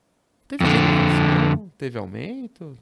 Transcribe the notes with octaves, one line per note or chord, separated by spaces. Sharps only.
F2 D3